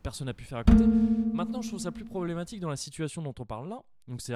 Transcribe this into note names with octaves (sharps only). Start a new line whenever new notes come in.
A3 A#3